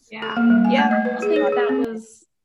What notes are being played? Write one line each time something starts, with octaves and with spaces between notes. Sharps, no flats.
A4
A#3
G3
G#5
A3
D#5
B4
G#4
C#5
G#4
C4